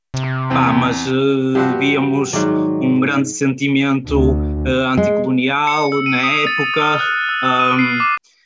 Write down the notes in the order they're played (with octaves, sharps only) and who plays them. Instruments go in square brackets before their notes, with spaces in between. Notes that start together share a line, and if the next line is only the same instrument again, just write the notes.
[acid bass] C3
[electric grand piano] E2 C4 G5
[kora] G2 F3 F#4 [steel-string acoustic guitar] G4
[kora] G#2 D5 [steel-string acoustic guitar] D#3 F#3
[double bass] D2
[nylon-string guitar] G#3
[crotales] C#7
E6
D#7
D#6
A6
F6
F#6
E6
D#7
C7
D6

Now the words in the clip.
pá, mas uh, víamos um grande sentimento uh, anticolonial na época um,